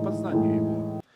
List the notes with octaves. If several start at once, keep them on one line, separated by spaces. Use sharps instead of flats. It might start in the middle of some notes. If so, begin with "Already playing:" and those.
Already playing: A2 E3 G#3 D#4
A2 E3 G#3 D#4